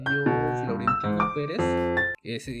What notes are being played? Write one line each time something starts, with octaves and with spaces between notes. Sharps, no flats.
G6
B2
G2
E6
G#2
D6
F2
A6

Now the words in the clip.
dio Florentino Pérez, que